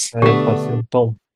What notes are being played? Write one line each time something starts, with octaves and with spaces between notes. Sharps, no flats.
B2 D3 A3 B3 D4 G4